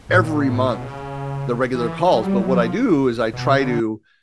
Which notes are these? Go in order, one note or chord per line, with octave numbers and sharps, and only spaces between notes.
A2
A#2
A2
B2
C#3
E3
F#3
G3
F#3
F3
B2
C3
C#3
D3